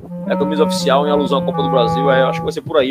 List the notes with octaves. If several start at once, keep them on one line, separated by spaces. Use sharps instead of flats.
F3
G3
F#3
F#3
F3
F#3
F3
E3